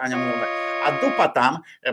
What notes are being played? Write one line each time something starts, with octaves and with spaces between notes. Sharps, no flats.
F4 C#5 D#5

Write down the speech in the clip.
Ania mówią tak, a dupa tam